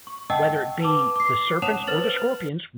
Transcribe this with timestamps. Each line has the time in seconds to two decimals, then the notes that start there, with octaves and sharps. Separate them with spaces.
0.07 C#6
0.30 D#5 F#5 G5 A5 E6
0.80 B4 A5 D6
1.16 D6 C7
1.62 C#5 F#5 A5 D#6 E7 F7
1.87 B4 C5 F6 A6 F#7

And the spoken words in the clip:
whether it be the serpents or the scorpions,